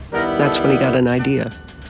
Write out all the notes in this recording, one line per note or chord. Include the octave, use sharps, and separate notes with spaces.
D#3 G3 B3 E4 A#4
A4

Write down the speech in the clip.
That's when he got an idea.